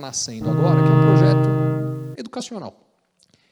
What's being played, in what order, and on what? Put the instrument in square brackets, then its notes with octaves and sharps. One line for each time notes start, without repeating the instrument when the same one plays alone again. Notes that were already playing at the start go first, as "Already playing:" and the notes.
[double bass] C3 D#3